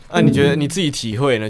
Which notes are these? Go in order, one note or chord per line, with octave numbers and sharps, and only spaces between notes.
A3
C#3
B2
G2
E3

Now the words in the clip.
那、啊、你觉得你自己体会呢？